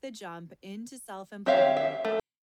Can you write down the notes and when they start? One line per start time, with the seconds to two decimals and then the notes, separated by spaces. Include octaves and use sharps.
1.46 C4 G4 C#5 E5 F5
1.77 E5
2.05 A3